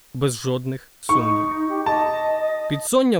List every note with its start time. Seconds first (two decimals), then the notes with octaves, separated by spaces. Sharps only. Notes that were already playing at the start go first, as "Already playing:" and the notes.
1.09 D#4 C#6
1.69 G4
1.86 D#5 A5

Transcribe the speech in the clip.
без жодних сумнівів. Підсоння